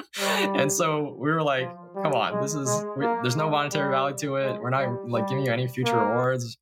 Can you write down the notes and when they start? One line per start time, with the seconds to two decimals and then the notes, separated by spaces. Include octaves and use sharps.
0.19 G3
1.59 F3
1.96 G3
2.31 G#3
2.66 G#3
3.02 A#3
3.36 G#3
3.72 G3
4.43 G#3
4.78 G3
5.13 G3
5.84 A#3